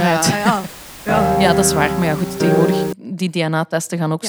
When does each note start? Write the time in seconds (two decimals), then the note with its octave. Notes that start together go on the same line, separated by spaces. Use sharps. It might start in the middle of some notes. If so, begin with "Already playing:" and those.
1.08 D#2 C3 F#3 G3
2.40 D#3 F#3 G4 A#4